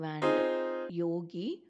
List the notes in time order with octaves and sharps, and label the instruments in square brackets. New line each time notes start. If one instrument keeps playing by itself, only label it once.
[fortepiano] C4 D#4 F4 G#4 C5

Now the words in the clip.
வேண்டு யோகி